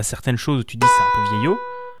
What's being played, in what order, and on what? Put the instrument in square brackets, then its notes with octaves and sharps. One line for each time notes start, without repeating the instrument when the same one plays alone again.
[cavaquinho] B4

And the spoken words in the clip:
a certaines choses tu dis c'est un peu vieillot,